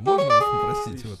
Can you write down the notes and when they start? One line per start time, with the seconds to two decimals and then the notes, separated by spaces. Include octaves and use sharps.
0.07 G4
0.18 C#5
0.29 D5
0.41 G#4